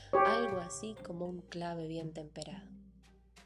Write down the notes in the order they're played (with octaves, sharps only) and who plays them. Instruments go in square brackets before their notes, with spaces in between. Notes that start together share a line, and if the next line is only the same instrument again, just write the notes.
[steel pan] G4 C#5